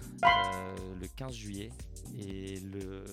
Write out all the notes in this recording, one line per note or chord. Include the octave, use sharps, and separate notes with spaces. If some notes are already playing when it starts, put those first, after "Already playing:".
F5 B5 C6